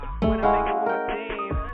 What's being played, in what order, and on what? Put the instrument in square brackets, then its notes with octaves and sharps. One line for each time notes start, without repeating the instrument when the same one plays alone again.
[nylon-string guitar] A3 [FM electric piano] G#4 E5
[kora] G#3 C#4 E4 [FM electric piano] D#5 F5 F#5
[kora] A#4 G5
[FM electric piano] D#6